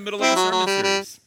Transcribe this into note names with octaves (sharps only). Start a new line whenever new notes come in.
C4 E4
F#3
F#3
G3
G3